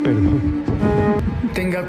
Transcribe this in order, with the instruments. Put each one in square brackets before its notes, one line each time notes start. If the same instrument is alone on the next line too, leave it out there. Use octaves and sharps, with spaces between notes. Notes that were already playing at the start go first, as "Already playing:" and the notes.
Already playing: [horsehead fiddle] D4
G#3